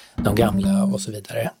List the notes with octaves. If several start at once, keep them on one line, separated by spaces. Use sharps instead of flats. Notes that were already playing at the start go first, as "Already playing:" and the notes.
A#3
D#4
G#3
G3
G3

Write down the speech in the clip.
de gamla och så vidare.